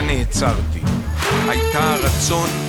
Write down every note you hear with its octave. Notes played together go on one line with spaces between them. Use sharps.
G#1
G#2 G#3 C#4
D#2
C#3 F#3 A#3
D#2
C#3 F#3 A#3
D#2
C#3 F#3 A#3
D#2